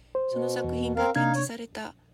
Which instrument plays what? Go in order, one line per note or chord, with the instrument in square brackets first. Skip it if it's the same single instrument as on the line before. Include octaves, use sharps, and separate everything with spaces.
[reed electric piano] C5
[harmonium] B2
[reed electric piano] E2
[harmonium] C4 A#4 F5
[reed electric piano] C3 D4 G#6 [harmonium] D#4 F5
[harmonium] C#5